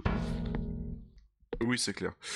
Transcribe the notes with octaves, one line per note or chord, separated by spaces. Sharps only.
E1 A#1 G#3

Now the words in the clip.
coup. oui, c'est clair.